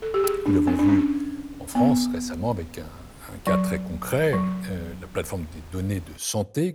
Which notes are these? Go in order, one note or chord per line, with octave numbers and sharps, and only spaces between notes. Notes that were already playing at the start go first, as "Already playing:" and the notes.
A4
G4
G#4
D4
C4
D4
C#4
B3
F#3
F#3